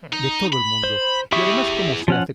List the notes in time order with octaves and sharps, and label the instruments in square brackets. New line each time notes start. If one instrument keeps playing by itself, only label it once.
[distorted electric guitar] D#4
B5
[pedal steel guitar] C5
[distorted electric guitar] E4 G#4 [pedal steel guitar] G4 E5 C#6
[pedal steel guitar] F3 C#4 F#5